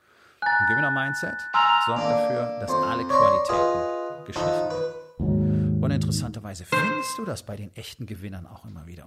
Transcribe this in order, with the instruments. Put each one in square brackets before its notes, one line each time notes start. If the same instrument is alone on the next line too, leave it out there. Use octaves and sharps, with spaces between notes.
[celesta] G#5 A#5 [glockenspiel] F#6 A6
[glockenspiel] G#5 [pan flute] A#5 [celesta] C6 E6 F6
[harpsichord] A#3 D4 A4
F2 C5 C6
C#5 D5 A#5 C6
F4 G#4 B4 D#5 F#5
F3 D#4 A4 F#5 B5
B4
[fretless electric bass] D#2 G#2 F#3
[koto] C5